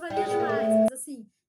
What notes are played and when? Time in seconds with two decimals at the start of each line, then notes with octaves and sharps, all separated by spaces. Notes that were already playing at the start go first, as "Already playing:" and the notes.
0.10 G3
0.17 G#3
0.31 B3
0.40 A#3
0.49 A3